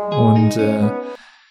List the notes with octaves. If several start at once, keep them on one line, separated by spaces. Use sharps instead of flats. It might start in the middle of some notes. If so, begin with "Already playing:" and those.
Already playing: G#3
G#4
D#4
C#4
B3